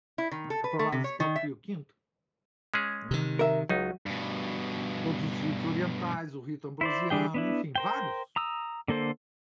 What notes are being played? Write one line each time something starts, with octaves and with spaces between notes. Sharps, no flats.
E4
D#3
A4
B4
A3
C3
C#5
D#3
E5
G#3 C#4 G#4
C3 D#3
A#4 E5
C#2 F#3 D#4
G2 B2
E4 C5 D5
D3 G3 D4 G#4 G5
B3 D4 E4
A#4 C5 G5
A#5 D#6 E6
D3 A#3 A4 C5